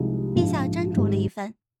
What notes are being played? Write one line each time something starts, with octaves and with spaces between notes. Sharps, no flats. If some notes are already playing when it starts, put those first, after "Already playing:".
Already playing: C2 C3 F3 G#3 D#4
A#1 G#2 F3
G#1 G#2 G3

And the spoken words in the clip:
陛下斟酌了一番，